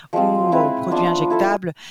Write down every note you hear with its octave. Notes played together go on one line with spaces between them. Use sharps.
F3 G#3 C4 F4
G#3 C4 E4 B4
F3 B3 D4 F4
E4 A4 E5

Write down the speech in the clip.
ou aux produits injectables